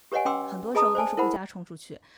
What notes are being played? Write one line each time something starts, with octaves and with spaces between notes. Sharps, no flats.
G4 B4 C#5 D#5 F#5 G#5
C#4 B4 G5 C6 D6 E6
G#4 B4 D#5 A5 A#5 D#6
C5 D5 G#5 A5
E4 A#4 C5 F#5 B5